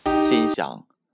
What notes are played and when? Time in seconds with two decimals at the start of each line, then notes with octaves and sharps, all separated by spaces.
0.06 D#4 G4